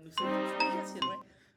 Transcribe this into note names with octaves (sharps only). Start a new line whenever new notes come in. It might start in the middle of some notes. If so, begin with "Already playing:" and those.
G3 C4 D#4 C6
A#5
C6